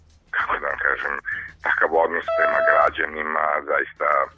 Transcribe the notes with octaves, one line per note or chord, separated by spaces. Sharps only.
E5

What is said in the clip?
kako da vam kažem, takav odnos prema građanima zaista